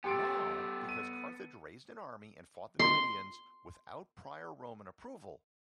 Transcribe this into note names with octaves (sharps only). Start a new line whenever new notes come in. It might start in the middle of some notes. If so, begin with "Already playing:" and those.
B3 G4 A4 C6 D7
D#7
C6